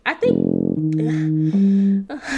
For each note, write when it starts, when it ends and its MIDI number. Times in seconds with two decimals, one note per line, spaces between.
0.25 0.74 29
0.77 1.49 51
1.53 1.97 55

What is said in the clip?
I think, uh,